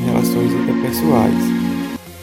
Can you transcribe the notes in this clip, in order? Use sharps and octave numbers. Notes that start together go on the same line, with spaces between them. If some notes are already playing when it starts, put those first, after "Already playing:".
Already playing: F3 A#3 C#4 C6
A#5
G#5